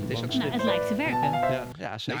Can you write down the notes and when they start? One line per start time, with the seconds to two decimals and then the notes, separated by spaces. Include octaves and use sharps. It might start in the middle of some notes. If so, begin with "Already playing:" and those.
Already playing: A2 E3
0.29 A2 E3
0.59 C5
0.67 B4 D5
1.05 B2
1.13 A5
1.23 G#5
1.33 F5
1.42 C5 E5